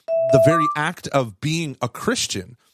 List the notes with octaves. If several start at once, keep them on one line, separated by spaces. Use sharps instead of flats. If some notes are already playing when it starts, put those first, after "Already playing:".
E5
E5
D6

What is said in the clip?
the very act of being a Christian